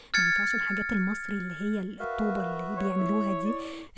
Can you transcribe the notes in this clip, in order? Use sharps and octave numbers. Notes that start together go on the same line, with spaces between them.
F6 G#6 A6 C#7
F#4 A#4 B4 E5 F5
C#5
E4 E5
D5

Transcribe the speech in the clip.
ما ينفعش الحاجات المصري اللي هي الطوبة اللي بيعملوها دي